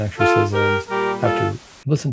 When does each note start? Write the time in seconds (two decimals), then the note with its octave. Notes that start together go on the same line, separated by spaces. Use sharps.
0.18 F4 A4
0.53 G4 A#4
0.89 A#2 G3 G4 A#4
1.24 F4 A4